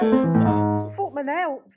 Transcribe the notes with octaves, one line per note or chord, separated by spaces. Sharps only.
A3
C4
E3
A2
G#2